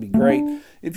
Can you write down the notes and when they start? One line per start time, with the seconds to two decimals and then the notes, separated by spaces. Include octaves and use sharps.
0.14 A3
0.22 A#3
0.30 D4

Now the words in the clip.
be great. If